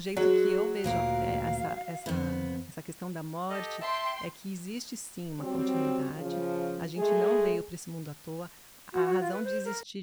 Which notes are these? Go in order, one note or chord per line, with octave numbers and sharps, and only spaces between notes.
F#3 G#3
D2 A#2 A#4 F5
F2 B3
G4 A4 D#5
E5 G5 A5 C6
F#3 G3 C4
C#3 F3
G#3 A3 G#4
F#4
F#4
F4
B4
C5
A#4